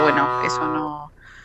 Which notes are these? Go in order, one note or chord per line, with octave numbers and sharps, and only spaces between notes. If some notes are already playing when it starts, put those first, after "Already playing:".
Already playing: B2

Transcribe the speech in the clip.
bueno, eso no,